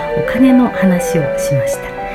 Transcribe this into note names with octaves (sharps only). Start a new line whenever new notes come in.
A#4
C5
C#5
C#5
C5
B4
C#5